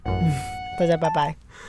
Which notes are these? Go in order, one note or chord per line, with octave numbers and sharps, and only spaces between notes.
A1 F#2 F#5
A5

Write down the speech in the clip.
嗯，大家拜拜。